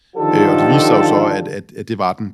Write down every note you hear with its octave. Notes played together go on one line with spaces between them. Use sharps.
D3 D#3 F3 F4 G4 A4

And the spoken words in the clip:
Øh, og det viste sig jo så, at, at, at det var den.